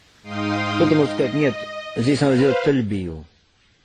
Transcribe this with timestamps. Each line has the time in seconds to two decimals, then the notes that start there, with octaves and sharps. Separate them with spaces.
0.22 G#2 D#4 F5 G5 C6 D#6
0.94 D#5
2.21 B4 C5 F5